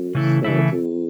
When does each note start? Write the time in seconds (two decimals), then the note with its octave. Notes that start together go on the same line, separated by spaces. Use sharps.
0.15 C#3 E3 A3 E4
0.44 C#3 E3 A3 E4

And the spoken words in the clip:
සාධු